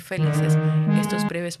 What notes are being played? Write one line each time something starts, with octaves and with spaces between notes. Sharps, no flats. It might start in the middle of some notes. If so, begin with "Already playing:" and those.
D#3
D3
D#3
G#3
G#3